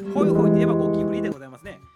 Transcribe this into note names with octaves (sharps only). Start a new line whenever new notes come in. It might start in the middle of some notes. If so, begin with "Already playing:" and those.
Already playing: G3
G3
E3
G#3